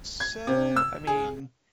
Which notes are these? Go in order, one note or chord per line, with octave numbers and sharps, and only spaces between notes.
G#6
C3
E6
G#4